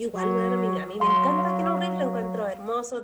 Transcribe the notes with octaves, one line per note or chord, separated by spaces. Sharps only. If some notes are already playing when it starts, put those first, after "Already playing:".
F#3
F#3 F5 C6
F5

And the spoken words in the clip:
igual, bueno, a mí me encanta que no horrible, encuentro hermoso,